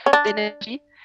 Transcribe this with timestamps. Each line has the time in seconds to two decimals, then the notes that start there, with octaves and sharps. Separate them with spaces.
0.06 C#4
0.13 D4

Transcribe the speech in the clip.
d'énergie.